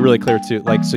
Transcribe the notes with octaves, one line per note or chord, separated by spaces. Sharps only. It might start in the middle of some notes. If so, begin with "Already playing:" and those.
Already playing: G3 A#3 D4
G5
E3 G3 A#3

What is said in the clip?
really clear too, like so